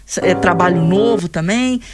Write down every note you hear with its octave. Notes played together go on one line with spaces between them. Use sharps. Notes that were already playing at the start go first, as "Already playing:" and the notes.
G#2 G3 C#4 G4 B4
E1 E2 C#3
G3 C#4 G#4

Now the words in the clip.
é trabalho novo também.